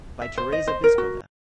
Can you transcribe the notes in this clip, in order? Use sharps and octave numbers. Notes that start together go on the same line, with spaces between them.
E5
C5
D#5
C5
A#4
F#4